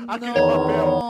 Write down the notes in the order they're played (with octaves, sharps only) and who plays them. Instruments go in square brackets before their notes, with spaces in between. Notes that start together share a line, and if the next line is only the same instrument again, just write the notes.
[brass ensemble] E2 D#3 [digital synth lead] C#5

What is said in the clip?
Aquele Nossa. papel